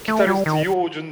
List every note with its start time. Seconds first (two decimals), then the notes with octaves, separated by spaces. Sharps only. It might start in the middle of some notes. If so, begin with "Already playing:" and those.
0.08 A3
0.27 G3
0.46 D#3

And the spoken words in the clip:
기타리스트 이호준